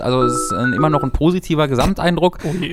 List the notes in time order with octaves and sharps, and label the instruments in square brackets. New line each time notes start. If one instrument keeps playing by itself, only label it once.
[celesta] D#4 F#4 B4 E6
E6
E6
F#6
D#4 F#4 B4 D#6
E6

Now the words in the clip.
Also es ist immer noch ein positiver Gesamteindruck, okay.